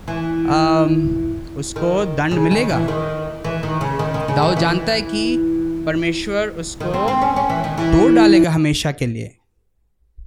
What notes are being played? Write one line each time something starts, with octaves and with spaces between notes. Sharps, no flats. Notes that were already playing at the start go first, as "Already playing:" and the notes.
E3
D#3
C#3
D#3
E3
D#3
E3
D#3
C#3
D#3
D#3
C#3
D#3
E3
D#3
C4
C4
C#4
C#4
E3
D#3
E3